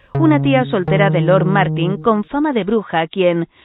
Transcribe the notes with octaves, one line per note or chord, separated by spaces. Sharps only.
C#3
D#3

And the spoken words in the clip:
una tía soltera de Lord Martin con fama de bruja, quien,